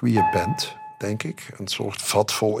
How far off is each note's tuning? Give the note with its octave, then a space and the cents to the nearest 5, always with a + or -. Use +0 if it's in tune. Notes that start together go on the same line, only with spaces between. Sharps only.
A5 -40